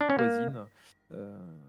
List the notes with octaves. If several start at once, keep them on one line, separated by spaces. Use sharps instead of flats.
D4
C#4
A#3